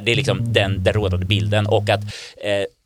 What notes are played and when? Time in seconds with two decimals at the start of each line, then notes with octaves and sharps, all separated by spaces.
0.15 C#3
0.27 B2
0.39 A#2
0.50 G#2
0.67 G#2
0.76 F#2
0.95 G#2
1.02 F#2
1.29 G#2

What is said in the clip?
Det är liksom den, den rådande bilden och att eh,